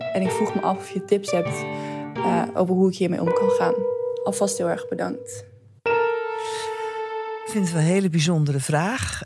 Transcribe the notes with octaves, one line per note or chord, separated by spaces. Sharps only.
E5
G4 A4 A#4
G4
D5
D3 A3 G4
A#3 G4
A#4 B4
A4 A#4 E7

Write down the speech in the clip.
En ik vroeg me af of je tips hebt eh, over hoe ik hiermee om kan gaan. Alvast heel erg bedankt. Ik vind het wel een hele bijzondere vraag.